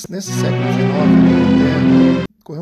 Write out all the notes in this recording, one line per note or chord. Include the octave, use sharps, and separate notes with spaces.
B2 F#3 F#4
G4
F2 C3 F3 G#3 F#4
B4
F2 C3 E3 G3
C5